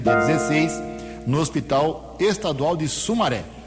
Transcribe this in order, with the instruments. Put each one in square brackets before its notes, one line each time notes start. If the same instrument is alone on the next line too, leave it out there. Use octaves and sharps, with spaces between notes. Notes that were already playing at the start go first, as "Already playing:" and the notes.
[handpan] A3 F4 A#4 D#5 F5 F#5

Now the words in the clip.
dia 16, no Hospital Estadual de Sumaré.